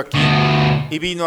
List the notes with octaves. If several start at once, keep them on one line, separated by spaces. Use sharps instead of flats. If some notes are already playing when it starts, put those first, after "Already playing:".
D2 B2